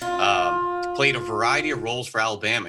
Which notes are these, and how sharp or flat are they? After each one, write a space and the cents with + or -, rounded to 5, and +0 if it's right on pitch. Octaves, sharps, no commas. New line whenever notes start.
F4 +20